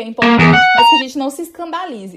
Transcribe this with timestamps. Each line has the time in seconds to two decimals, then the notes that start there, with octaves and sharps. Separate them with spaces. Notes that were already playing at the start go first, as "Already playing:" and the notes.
0.23 A#3
0.39 E2
0.53 F#5
0.78 A#5